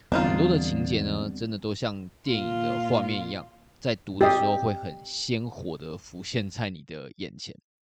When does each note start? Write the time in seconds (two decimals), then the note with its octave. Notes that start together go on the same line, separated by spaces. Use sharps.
0.12 E2 D3 G3 B3 C4 D4 D#4 F4
2.27 A#2 F4
4.21 G4 D#5